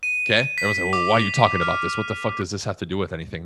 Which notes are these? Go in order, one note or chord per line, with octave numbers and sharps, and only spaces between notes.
D#7
B6
D6
F6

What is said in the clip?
okay, everyone's like, Well, why are you talking about this? What the fuck does this have to do with anything?